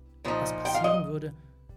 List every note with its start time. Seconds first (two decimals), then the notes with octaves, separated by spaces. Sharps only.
0.24 A#2 F3 D#4
0.65 G5
0.74 F5
0.84 D#5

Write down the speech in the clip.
was passieren würde,